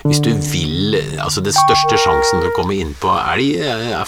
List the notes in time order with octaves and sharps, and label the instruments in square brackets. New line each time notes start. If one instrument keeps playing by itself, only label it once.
[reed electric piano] D3
[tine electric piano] G5 C#6
[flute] A#4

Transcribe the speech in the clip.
Hvis du vil Altså, den største sjansen til å komme inn på elg eh, er